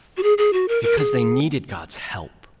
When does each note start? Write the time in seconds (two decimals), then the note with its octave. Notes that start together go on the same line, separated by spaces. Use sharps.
0.17 F#4
0.23 G#4
0.38 G#4
0.53 F#4
0.68 A#4
0.83 A#4
0.99 G#4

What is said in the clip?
because they needed God's help.